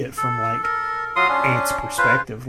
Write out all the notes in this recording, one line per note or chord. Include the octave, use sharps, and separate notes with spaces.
A4
A4 A#4
F#3 F4 C6 D#6
C#4 D4
F4 B4 C5